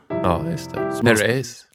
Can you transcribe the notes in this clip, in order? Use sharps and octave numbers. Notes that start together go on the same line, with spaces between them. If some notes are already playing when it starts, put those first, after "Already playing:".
F2 C3 G3 E4
C3 G3 E4 G4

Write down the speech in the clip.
Ja, just det. Som har- Herreys.